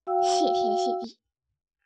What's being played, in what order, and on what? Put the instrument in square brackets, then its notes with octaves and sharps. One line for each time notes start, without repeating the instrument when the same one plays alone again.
[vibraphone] F#4 F5 G5 E6